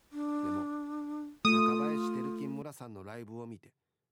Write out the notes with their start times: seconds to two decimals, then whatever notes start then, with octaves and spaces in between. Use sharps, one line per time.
0.12 D4
1.45 A3 F4 D#6